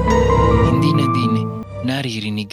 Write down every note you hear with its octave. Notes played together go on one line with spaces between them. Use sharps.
A3 B5
C6
A2
D6
E3
C6
A2 D6
A3